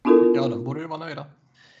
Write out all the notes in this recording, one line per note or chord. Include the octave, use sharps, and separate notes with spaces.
B3 D4 E4 F4 A4 A#4